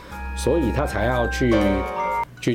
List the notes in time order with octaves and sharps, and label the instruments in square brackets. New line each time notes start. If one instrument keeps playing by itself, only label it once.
[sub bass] C2 [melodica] A#4 G#5
[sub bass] B1 [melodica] C4 C5
[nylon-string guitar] F#3 C5 D5 [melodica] G#4 A#4 [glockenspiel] C6 C#6 C#7
[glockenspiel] A#5 D6 C7